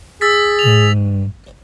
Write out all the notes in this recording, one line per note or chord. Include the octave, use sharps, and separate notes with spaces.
G#4 E6 A6 B6
F7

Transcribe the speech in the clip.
うん。